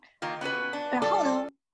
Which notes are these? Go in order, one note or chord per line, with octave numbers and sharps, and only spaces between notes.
D#3 A#3 F4
B3 C#4 F#4 B4
D4
G3 F4 A4 D5